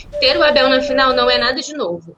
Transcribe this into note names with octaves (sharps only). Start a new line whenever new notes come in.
D5
C5
D5
D5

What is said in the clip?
Ter o Abel na final não é nada de novo.